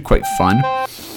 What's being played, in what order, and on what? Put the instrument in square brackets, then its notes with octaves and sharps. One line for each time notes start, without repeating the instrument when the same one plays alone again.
[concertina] G5
C5